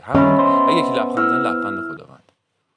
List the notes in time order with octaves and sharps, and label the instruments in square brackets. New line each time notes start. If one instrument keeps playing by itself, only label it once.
[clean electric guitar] D#3 G3 D4 [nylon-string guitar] C#4 [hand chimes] D#5 E5 B5
[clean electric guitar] B3 C5
[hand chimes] E4 E6 F6